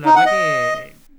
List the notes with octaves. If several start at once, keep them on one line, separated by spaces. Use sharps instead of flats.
D#4
F#5
D#5